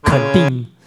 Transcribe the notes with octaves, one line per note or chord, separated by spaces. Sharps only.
D3
C#3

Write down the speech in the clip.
肯定，